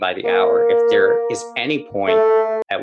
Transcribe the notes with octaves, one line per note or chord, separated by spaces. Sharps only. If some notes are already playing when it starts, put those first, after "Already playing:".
A#3
A3